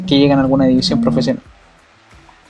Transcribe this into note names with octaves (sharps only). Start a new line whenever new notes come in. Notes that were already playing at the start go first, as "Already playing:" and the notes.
Already playing: F#3
D#3
D#3
D#3
F#3
F#3
A#3
D#3